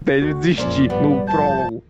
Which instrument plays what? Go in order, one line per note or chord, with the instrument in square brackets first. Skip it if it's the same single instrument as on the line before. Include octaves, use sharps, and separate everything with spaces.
[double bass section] D2 [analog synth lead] F#4
[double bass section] A#1 F2 [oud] A#3 C4 C#4 [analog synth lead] D5
[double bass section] G#2 [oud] G3 [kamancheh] B3
[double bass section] F#1 F#2 F3 [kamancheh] A5 [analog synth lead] G6